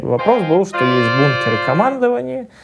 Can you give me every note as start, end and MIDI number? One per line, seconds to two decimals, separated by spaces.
0.19 0.55 72
0.19 0.55 75
0.19 0.55 77
0.19 0.55 79
0.19 0.55 80
0.19 0.55 84
0.74 1.95 65
0.74 1.95 72
0.74 1.95 74